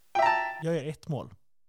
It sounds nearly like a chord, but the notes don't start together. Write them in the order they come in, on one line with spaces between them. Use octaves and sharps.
G5 E5 A#5 A5